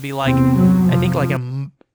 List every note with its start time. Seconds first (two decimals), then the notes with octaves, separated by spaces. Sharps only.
0.24 E2 C3 C4
0.56 G2 F#3
0.88 F2 C3 F3